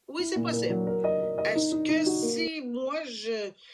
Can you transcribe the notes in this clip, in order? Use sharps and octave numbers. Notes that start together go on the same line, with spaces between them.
E4
A#2
A#3
F#3
A#4
D#5
A#4
D#5
D#4
D#4
D#4
F#4
A#3